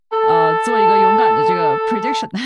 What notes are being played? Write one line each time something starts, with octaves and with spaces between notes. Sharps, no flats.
A4 A5